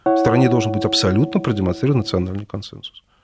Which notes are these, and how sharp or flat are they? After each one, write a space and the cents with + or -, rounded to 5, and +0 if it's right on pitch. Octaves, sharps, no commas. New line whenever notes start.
E4 +0 C#5 +0 F#5 +15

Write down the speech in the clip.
В стране должен быть абсолютно продемонстрирован национальный консенсус.